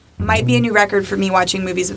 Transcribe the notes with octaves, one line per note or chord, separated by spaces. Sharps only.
F#2
F2
G2
B2